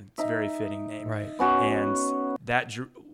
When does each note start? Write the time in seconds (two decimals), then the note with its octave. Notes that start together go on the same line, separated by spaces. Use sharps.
0.18 D#4 E5
1.39 B3 C#4 F#4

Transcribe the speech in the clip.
It's a very fitting name Right. and that